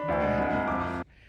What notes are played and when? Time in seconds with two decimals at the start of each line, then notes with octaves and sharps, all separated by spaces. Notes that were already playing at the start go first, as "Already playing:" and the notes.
Already playing: D4 B5
0.08 D2
0.23 G#3
0.38 C2
0.53 C2
0.67 F2 D6